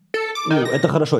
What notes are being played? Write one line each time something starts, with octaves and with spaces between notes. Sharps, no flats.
A4
D6
D#3
A#6